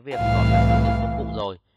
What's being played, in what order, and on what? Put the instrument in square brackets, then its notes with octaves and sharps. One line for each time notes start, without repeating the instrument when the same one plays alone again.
[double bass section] C2 A2 E3 [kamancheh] F5